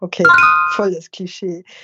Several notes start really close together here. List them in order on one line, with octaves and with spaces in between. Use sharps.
F6 C6 F#6 D#7 D#6